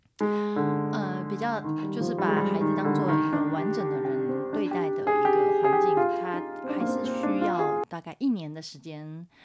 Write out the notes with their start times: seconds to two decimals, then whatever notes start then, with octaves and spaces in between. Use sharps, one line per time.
0.21 G#3
0.56 D3
1.64 D#3
1.83 G3
2.01 F3
2.18 G3
2.27 G#3
2.37 G3
2.61 D#3
2.84 D3
3.09 D#3
3.33 D4
3.57 G4
3.80 G4
4.05 G4
4.29 C4
4.53 D4
4.71 G4
5.07 G#4
5.25 G4
5.64 G#4
5.73 G4
5.97 F4
6.33 D#4
6.64 C4
6.69 D4
6.80 A#3
6.87 C4
7.05 C4
7.23 D4
7.41 F4
7.59 G#4